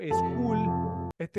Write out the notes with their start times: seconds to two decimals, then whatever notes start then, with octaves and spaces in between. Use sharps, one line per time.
0.10 F2 A4 A5
0.28 C3
0.47 F3
0.66 F2
0.84 F2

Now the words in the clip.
es cool, este